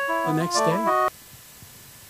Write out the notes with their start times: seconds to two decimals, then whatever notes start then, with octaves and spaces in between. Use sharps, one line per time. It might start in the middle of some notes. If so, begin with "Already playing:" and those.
Already playing: C#5
0.08 E4
0.24 B3
0.40 F4
0.55 A3 D5
0.70 E4
0.86 F#4 D#5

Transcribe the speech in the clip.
the next day?